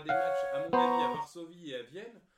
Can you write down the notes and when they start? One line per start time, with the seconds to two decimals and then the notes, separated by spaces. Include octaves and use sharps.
0.09 C#5 F5 F#5
0.73 B3 C5 A#5 C#6